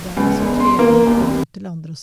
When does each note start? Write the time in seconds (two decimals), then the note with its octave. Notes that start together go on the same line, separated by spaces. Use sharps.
0.17 C#2
0.39 E1
0.60 C6
0.79 A#3
1.07 D#2
1.21 C2